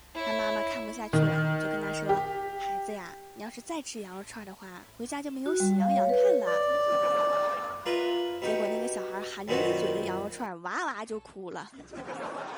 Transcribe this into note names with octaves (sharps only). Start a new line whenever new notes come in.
E4 C#5
D#3
G4
F#4
G3
F5
C#5
B4
C#5
D5
F4 A#4 B4 E5
B2 D#4 G4 C#6
F#2 A#2 D#3 B3 C4 F#4